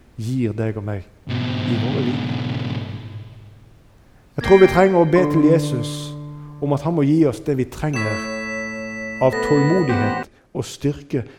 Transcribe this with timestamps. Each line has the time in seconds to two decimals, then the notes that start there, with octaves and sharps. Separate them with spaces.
1.29 G#2 B2
4.41 A#3 G5 G#6 A#6 C7
5.16 D3 C6
7.94 A2 C#5 E6 B6 E7
9.33 B3 A4 A#6
9.89 A1 B3 G4 C5 F#5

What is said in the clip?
gir deg og meg i våre liv. Jeg tror vi trenger å be til Jesus om at han må gi oss det vi trenger av tålmodighet og styrke